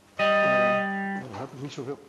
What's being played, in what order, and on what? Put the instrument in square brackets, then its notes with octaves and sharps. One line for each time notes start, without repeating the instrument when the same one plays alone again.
[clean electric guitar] G3 [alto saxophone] D#5